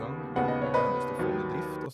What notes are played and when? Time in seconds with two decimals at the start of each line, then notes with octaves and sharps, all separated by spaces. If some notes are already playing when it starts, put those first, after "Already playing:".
Already playing: D#2 C#3 B3
0.36 D#2 C#3 B3 F#5
0.48 D#5
0.62 C#5
0.74 B4 D#5
1.19 D#2 D#3 F#3